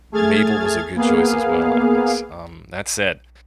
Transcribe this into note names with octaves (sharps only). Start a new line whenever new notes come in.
A3 G#4 F6 G#6 A6
A#3 B3 G#4 F5